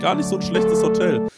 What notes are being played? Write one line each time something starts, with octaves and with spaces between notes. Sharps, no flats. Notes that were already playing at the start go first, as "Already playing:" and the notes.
Already playing: D3 F#3 A3 D5
D3 F#3 A3
D3 F#3 A3 A4